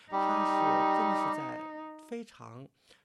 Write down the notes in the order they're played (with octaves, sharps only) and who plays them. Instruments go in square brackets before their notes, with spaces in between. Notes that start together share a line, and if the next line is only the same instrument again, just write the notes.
[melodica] G3 G4 [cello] D#4